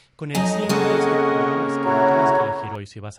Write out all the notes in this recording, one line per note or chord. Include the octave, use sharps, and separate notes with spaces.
F2 F#3 D#4 D#5 G#5
C#3 A#3 C4 G#4 A4 D#5 F#5 C#6
E4 F#4 C#5 A#5